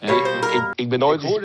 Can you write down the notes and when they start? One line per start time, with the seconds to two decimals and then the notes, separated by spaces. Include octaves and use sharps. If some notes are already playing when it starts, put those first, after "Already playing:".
0.07 B2 G3 A#3 C#5
0.25 C5
0.43 A#4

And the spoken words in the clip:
Ja. Ik, ik, ik, ben ooit,